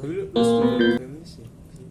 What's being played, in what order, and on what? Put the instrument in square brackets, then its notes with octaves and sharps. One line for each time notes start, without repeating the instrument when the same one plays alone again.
[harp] A#2 [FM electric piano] A#3
[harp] B3 A#4 B4
[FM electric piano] A#2 G6